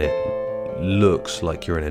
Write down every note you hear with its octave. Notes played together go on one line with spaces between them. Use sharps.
E3 A4 C5
A2
A2
G3
E3
A2
A2
G3